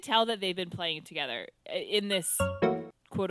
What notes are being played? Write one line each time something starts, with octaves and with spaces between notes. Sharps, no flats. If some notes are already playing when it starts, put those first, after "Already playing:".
F#6
F#2 C#5 F6
E3 F#3 A3 A#3 F#4